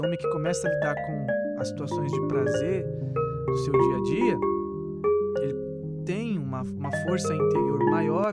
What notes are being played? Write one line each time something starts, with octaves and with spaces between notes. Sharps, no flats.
D2 C5
D3 A#4
D2
C5
D2
D3 D5
G#3 D#5
D2 F5
G#3
A#3 D5
D4
G#2 C5
D#3
G#2 F4
D#3
G4
D4
G#4
G#2
D5
D2 C5
C3
D#3
C3
D2 A#4
D2
C3 G4
D2
G4
G3 F4
G3
D4
F4
D4
F2 G4
G3
D#3
G3
F2 G#4
G3
D#3 C5
C4
D#3
D#3
D#3
G3
G3
G2
G3
G2
F5
D#3 D#5
G3 C5
G2 A#4
D#3 G#4
G#3 F4
A#2
F4
G#3 D#4
G#3